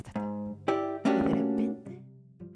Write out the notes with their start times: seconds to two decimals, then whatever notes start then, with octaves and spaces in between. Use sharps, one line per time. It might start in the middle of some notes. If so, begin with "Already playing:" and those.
0.16 G#2
0.68 E4 G4 D5
1.05 A3 A#3 C#4 D4 F#4 G4